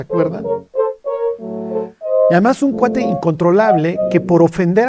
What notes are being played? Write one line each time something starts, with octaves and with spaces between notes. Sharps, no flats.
F#2 C#3 A3 A4 C5
A#4 C#5
A4 C5
A#4 C#5
A2 F#3 A3
A4 C5
C5 D#5
C2 A#2 F3 A3
C#5 F5
D#5 F#5
C2 A#2 F#3 C5 D#5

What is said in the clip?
acuerdan? Y además un cuate incontrolable que por ofender